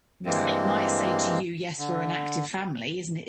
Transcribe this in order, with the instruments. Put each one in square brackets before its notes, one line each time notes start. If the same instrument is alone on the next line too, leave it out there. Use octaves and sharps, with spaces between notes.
[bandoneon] G2 E3 G#3 A#3 C4
D3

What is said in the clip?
yeah. It might say to you, yes, we're an active family, isn't it?